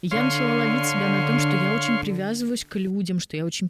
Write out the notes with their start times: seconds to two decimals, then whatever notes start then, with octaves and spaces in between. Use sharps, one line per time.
0.11 D3 C#5 F5 C6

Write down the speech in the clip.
Я начала ловить себя на том, что я очень привязываюсь к людям, что я очень